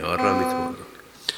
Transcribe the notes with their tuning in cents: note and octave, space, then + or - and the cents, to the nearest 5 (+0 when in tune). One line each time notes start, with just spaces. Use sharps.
C4 -45